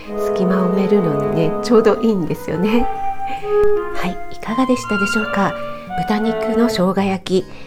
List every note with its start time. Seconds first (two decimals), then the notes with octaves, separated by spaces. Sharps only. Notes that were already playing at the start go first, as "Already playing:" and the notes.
0.04 G#3 A3 B3 D#5
2.19 A#5
2.35 B4
2.52 A4
2.77 G5
3.41 G#4
3.74 F4
3.93 F5
4.46 C6
4.86 F6
5.24 D5
5.90 F#5
6.23 A3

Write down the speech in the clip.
隙間を埋めるのにねちょうどいいんですよね。はいいかがでしたでしょうか？豚肉の生姜焼き